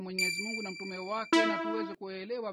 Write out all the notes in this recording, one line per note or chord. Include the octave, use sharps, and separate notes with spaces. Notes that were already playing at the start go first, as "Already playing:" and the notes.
D7
E4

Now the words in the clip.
mwenyezi mungu na mtume wake na tuweze kuelewa